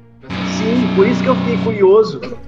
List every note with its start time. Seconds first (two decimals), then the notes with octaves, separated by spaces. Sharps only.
0.30 F#2 B2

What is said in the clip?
Sim, por é isso que eu fiquei curioso.